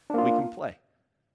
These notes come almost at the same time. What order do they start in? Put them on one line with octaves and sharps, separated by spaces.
D4 A#3 F4